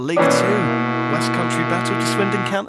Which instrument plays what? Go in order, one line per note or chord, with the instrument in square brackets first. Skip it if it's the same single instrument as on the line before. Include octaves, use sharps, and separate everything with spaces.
[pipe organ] B2 [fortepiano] E3 C#4 D4 [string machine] A#3 E4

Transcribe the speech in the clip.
League Two, West Country battle. to Swindon count